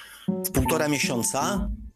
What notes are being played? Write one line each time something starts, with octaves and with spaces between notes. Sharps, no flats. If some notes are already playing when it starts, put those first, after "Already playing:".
F#3
B2 A5
F#3
B2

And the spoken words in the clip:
półtora miesiąca